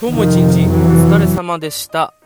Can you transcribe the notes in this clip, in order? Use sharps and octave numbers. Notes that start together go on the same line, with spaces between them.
F2 C3 D#3 F3
E3 F#3